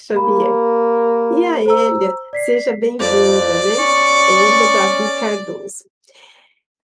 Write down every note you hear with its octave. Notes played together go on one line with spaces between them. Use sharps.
A#3 G4 B5
C5 A#5 E6
D5 B6 C7
F2 D5
C#4 C#6